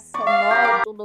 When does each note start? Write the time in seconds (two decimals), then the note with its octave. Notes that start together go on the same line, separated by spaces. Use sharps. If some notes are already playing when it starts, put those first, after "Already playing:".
0.14 D5 C#6
0.27 F5
0.51 G4 A#5 B5
0.65 A#4 D6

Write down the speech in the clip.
se é nódulo